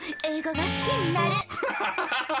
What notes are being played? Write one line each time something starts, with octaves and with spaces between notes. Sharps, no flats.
A6
F2 C#4 A4
C3 D#3 C6
G3 D6 D7